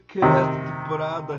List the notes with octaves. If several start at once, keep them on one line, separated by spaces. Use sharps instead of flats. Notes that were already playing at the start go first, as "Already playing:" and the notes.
C3 D#3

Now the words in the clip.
que esta temporada